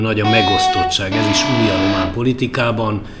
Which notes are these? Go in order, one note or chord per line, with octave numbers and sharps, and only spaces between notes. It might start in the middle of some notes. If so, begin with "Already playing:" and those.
F#4
D4 E4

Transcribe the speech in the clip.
nagy a megosztottság, ez is új a román politikában.